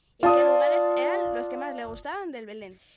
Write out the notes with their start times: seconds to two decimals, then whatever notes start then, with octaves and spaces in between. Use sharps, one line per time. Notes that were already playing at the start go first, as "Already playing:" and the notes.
0.23 D4 F4 A5 D#6